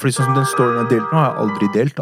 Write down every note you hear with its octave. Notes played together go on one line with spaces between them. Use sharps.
A#3 G4
A#3 D#6
B5